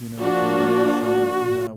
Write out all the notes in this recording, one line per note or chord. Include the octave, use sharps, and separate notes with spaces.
F3 A#3 D4 F#4
F#4